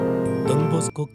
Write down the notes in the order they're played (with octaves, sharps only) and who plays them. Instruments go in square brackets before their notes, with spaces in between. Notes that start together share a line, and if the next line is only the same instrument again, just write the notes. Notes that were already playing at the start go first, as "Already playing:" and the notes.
Already playing: [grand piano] C3 F3 G#3 A#4 C5
A#2 G3 A4